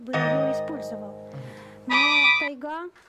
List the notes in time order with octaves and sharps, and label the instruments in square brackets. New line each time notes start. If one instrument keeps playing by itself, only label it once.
[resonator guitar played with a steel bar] G#2 D#3 D#5
[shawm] B5 [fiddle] D6 D#6